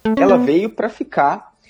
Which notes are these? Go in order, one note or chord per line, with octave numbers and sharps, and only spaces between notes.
A3
C#4
B3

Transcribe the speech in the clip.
ela veio para ficar